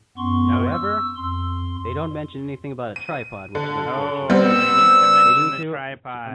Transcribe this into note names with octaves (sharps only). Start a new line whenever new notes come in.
F#2 B3 C6 C#6
E6
F2 C6
D#7
D3
G3 B3 C4 E6